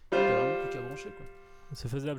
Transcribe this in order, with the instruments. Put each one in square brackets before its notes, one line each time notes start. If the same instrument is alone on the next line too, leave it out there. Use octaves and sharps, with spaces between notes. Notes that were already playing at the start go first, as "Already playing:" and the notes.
[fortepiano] G3 F4 C5